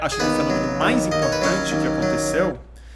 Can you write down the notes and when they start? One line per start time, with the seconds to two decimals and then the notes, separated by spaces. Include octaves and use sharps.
0.12 G#4
0.20 D#2 B3 B4
0.50 F#3
0.81 D#2
1.12 D#2 D#5
1.22 C#5
1.32 B4
1.42 F#3 C#4 C#5
1.71 D#2
2.02 F#3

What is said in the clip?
acho que o fenômeno mais importante que aconteceu